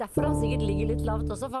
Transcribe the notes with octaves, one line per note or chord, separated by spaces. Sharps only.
D1 D3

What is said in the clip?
derfor han sikkert ligger litt lavt også, for